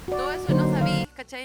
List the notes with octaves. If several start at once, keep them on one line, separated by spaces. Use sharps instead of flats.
F#4 D5
D3 F#3 A#3 D#4 C5
D#3 F5